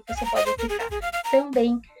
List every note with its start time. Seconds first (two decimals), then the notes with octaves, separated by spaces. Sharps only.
0.08 F5
0.16 G#5
0.25 A#5
0.36 D#5
0.46 C5
0.59 A#4
0.69 G#4
0.80 A#4
0.91 G#4
1.02 F5
1.13 F5
1.24 A#5